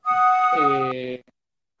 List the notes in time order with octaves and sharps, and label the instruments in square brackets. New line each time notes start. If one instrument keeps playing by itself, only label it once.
[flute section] F#5 D#6